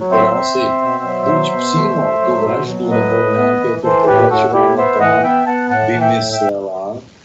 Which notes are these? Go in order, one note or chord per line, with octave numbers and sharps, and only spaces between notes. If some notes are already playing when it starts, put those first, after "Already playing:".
Already playing: F#3
C4 C5 E5
C4
C4
B2
F#3
B2
B2
A3
A3
F#3
B2
F#3
A2 B4 D#5
A2
B3
E3
E3 A4 C5
A2 G4 B4
A2 F#4 A4
A2 E4 G4
B3 C5 E5
E3 D#5 F#5
B3 E5 G5
B3 F#5 A5
A2 F#5 A5
E3
E5 G5
A2
E5 G5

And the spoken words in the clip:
která si buď přímo tu vraždu nebo nějaké to potlačování práv vymyslela,